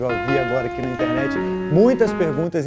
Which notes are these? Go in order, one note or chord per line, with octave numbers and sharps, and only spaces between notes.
F4
F4
D#4
C#4
F#3
G#3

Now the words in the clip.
Eu vi agora aqui na internet muitas perguntas.